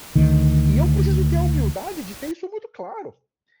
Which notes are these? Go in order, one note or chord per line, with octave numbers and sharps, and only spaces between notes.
D2 D#3